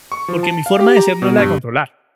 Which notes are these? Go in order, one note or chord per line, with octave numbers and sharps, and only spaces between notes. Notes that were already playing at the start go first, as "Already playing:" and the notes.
C#6
F3
A5
F5
G4
A#5
B2
G2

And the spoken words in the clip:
porque mi forma de ser no es la de controlar.